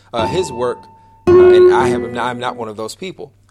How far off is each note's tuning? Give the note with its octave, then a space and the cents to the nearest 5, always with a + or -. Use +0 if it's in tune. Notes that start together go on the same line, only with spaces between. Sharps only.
A5 +25
F#4 -35
B3 +0